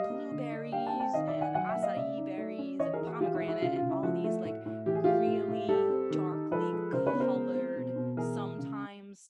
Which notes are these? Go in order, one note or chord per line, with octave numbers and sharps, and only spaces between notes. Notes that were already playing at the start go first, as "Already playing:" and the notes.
Already playing: G3 D#5 F5
A#3
D3
D4
G3 F5 G5
G5 A5
C4
G5 A5
D#3 D#5 F5
D5 E5
D#3
F#5 G#5
F#3 F#5 G#5
E5 F#5
A#3
D#5 F5
C#3 D5 E5
D#4
A3
C#4
E3 C#5 D#5
G#4 A#4
E3
F#4 G#4
E3 F4 G4
E4 F#4
G#3
E4 F#4
C#3 F4
F4
C#3
E4
F3 E4 F#4
A3
A2
A2
E3 G4
G#4
A3 F4 G4
A2
A2
G3 G4 A4
C4
D#3
D#4
F3 A4 B4
G#3
C#3 A#4 C5
B4 C#5
B3
A#4 C5
G#3
C4
B2
B2
E3 G#4 A#4
G#3
C#3